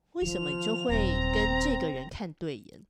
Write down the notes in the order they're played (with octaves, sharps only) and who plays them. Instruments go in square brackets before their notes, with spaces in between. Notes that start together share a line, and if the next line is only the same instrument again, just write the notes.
[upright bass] D#3 [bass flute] F3 [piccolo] F7
[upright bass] D#1 F#3 [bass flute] C4 [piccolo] A#5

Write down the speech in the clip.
为什么你就会跟这个人看对眼？